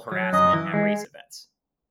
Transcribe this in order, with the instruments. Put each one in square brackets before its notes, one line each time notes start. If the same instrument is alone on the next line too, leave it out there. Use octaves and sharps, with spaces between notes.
[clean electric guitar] F#3
[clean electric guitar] F#2 [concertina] D#5
[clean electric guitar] E3
G#3